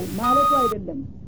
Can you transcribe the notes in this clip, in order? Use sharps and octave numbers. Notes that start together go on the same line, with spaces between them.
D#6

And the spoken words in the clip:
ማለቱ አይደለም።